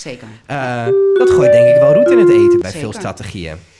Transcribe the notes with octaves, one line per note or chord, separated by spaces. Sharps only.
G4
F#4
D5
F4